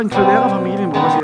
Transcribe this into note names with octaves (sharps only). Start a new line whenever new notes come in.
B2 G3 C4
D#3 G#3 B3 D#4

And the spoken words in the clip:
å inkludere familien vår i